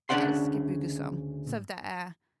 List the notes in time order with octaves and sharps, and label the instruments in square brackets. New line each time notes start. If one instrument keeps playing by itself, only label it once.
[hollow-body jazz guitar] D2 C#3 D4 D5 F#5 C6